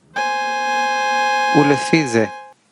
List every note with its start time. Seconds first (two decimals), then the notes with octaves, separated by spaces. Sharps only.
0.15 C5 G#5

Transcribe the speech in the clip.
ולפי זה